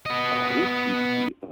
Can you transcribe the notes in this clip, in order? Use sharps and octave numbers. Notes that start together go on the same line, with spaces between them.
B3 D#5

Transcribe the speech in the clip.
а, русские и